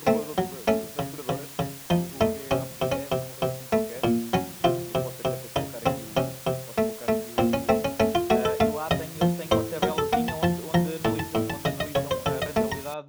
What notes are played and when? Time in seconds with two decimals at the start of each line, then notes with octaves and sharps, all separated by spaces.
0.07 A3 C4
0.38 F#3
0.68 A3 C#4
0.99 C#3
1.29 C#3
1.59 C#3
1.90 F3 D#4
2.21 A3 D#4
2.51 C3 C#4
2.82 C3
2.92 C#4
3.12 C3
3.42 C3
3.73 A3
4.04 A#2
4.33 F#3 C#4
4.64 C3 F4
4.95 C3
5.25 C3
5.56 C#3 D#4
5.86 C#3 C4
6.17 C3 C#4
6.47 C3
6.78 A3
7.08 A3
7.38 A#2 C4
7.53 C#4
7.69 A3 C4
7.85 C#4
8.00 A3 C#4
8.15 F4
8.30 A3 F#4
8.45 A4
8.60 A3 F5
8.91 C#3 D#5
9.21 F3
9.51 A2 C5
9.83 F#3 A#4
9.98 A4
10.13 A#3 F#5
10.28 A5
10.43 F3 A5
10.74 F3 A#5
11.05 A2 A5
11.19 A5
11.35 A2
11.50 A5
11.65 C#3 D#5
11.80 D#5
11.95 C#3 C#5
12.11 C5
12.26 C#3 A4
12.42 D#5
12.56 A3 A5
12.72 A#5